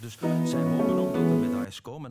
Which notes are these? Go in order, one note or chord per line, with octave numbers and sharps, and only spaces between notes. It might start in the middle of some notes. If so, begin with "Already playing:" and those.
E3 B3 D#4
E3 C#4
B3
F#3 A3 C#4
E3 G#3 B3